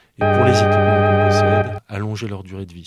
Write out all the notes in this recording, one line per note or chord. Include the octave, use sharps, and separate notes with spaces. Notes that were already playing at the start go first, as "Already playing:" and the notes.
G2 G#4 D#5 G5